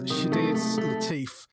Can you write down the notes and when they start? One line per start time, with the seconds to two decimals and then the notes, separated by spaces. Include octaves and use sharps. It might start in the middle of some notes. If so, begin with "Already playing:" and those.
Already playing: C3 F#3
0.10 D#3
0.32 A3
0.54 A3
0.78 A3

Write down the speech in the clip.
Shazad Latif,